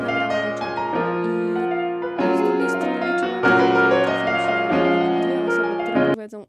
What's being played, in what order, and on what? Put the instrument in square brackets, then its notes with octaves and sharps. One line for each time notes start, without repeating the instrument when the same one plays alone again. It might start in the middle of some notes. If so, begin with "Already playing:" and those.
Already playing: [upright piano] A#2 G#3 C#4
[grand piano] F5
D#5
G#5
A#5
[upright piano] F3 A#3 F4
[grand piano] F#5
F5
B4
[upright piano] F#3 C#4 F4
[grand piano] G#4
A#4
F4
D#4
F4
F#4
[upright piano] A#2 F#3 C#4 F#4 [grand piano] A#4
[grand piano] B4
A#4
C#5
D#5
F5
D#5
F5
[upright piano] F3 G#3 C#4 [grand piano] F5
[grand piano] F5
F#5
D#5
A#4
G#5
F5
[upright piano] C#3 G#3 C#4 F4 [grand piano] D#5